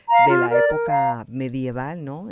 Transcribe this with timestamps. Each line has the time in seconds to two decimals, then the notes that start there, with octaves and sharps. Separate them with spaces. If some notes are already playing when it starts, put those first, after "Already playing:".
0.09 F5 A#5
0.28 F4
0.49 A#4 D5
0.68 A#4
0.89 F5 A#5